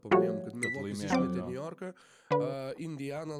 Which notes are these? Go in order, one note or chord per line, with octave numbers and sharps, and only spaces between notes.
F3 G3 A3 F#4 C#5
B6
F#3 C4 D6
D3 B4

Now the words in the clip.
paminėjom, kad Milvokis išmetė. New Yorką, uh, Indiana